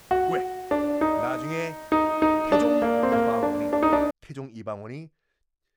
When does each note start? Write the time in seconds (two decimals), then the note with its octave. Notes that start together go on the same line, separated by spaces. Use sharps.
0.11 F#4
0.71 D4
1.01 D#4
1.92 D#4
2.22 D#4
2.52 D4
2.82 A#3
3.03 C4
3.12 A#3
3.43 D4
3.73 D4
3.83 D#4
3.93 D4